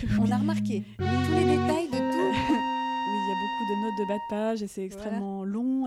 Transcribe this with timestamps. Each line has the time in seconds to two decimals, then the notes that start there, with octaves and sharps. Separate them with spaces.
0.05 A2 G#3
0.99 F#2 C#3 F#4
1.93 C4 A#5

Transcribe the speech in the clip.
on a remarqué oui, tous les détails de tout. Oui, il y a beaucoup de notes de bas de page et c'est extrêmement long